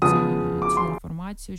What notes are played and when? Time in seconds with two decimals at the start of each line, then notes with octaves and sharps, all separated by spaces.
0.02 C#3 F3 G#3 B3 D#6
0.62 D6
0.77 C6